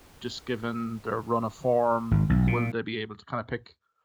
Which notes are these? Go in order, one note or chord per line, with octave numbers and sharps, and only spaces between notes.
G#1
B1
A#2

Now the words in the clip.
just given their run of form. Will they be able to kind of pick